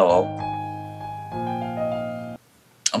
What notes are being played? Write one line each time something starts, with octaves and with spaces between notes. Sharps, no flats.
G#2 D#3 G5
G#5
G#5
A#2 F3 G#5
G5
F5
D#5
F5